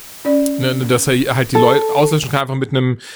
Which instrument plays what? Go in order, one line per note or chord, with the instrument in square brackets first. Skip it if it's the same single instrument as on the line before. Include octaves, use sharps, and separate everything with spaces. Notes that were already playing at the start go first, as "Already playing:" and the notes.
[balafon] C#4 D5
[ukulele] A4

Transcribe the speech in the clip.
ne, ne, dass er halt die Leute auslöschen kann, einfach mit einem,